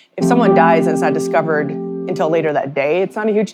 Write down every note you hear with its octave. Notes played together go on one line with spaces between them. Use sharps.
F3 A3 C4 G4
G4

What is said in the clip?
if someone dies and it's not discovered until later that day, it's not a huge